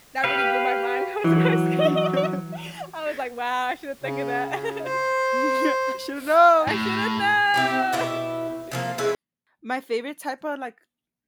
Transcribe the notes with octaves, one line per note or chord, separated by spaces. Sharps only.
G4 B4 F5
E3 F#3
C#3
C#3
C5
A2
C4 E4 G4
B2 E4 G4
D3 F3 A#3
G#3 C#4 E4 B4